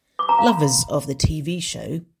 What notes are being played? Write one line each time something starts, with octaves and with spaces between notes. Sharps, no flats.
D6
A#5
F5
B5